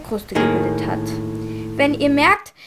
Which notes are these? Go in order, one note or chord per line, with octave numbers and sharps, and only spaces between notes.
A2 D#3 A#3 G#4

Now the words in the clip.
Kruste gebildet hat. Wenn ihr merkt,